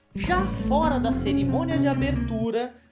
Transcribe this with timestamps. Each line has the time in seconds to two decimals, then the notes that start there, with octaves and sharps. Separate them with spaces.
0.15 G3
0.23 A1
0.37 G3
0.52 A1
0.60 A3
0.82 F1 B3
1.04 C4
1.12 F1
1.26 C#4
1.41 C3
1.49 C4
1.70 C3 C#4
1.93 C4
2.00 C#2
2.15 A#3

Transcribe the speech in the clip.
Já fora da cerimônia de abertura,